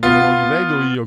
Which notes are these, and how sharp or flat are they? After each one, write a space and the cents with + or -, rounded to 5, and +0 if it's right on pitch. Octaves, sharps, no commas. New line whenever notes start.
B3 +0 F4 +0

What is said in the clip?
non li vedo io